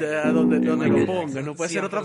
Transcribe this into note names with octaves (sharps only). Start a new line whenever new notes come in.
F#3 B3 D#4 G#4 B4
A#2 G#3 C#4